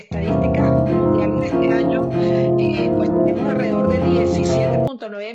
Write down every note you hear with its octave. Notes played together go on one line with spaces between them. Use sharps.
E2
C3 G3 A#3 C#4
E2
C3 G3 A#3 C#4
G#2
F3 C4
G#2
F3 C4
C#3
F3 A#3 C#4 E4
C#3
F3 A#3 C#4 E4
C3
F3 G#3
C3
F3 G#3
G#2
F3 A#3 E4
G#2
F3 A#3 E4
C#3
E3 G#3 C4
C#3
E3 G#3 C4
F2
C#3 F3
F2
C#3 F3
C3
E3 A#3